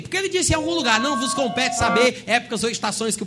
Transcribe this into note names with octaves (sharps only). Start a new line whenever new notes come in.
C5 D#5 E5 A#5
C#6 G6
F5 F#5
A2 A#3 A4 C5